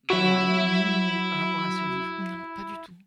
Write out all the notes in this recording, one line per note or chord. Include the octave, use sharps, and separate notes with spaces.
F#3 E4 F#4 E5